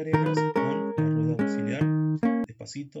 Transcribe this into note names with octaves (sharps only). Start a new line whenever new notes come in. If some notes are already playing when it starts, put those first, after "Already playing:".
D#3 A#4
B4
A#4
G#3 C#4 A#4
D#3
G#3 C#4
D#3
A#3 C#4